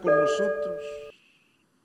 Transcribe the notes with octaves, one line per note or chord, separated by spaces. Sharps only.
A4 D5